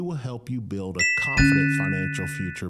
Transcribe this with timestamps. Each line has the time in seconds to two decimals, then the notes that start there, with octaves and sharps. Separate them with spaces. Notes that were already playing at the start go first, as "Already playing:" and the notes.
0.99 B6 E7
1.37 D3 C#4 F#6 A6 D#7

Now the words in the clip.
will help you build a confident financial future